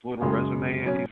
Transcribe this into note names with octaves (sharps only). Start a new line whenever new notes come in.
F#2 C#3 G#3
F#3 C#4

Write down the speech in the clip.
little resume, and he's